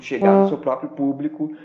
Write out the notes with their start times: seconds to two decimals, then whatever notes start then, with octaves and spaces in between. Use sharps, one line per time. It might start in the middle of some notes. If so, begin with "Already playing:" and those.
0.22 G3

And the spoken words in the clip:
chegar no seu próprio público.